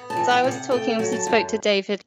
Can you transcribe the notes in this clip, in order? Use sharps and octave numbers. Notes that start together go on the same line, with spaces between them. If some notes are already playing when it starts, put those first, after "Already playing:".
Already playing: B3
A5
E3
G5
C3
F#5
A3 G5
F#3
A5
F#2